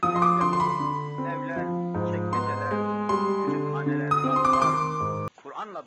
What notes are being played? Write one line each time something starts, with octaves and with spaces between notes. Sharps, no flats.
F3 D#6
C6
D6
D3 C6
C6
B5
D3
C4
F3
G#2
B3 C6
G#3
G3 C6
D3
D3
D#6
C4
C6
D6
C6
D#3 D6
G#2